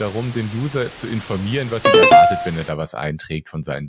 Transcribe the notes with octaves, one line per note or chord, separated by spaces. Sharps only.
C#5
A4
C5
F5